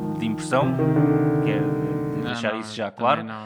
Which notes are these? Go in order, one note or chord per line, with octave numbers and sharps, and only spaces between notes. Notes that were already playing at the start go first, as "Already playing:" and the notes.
Already playing: D#3 F3
C3
D#3
D3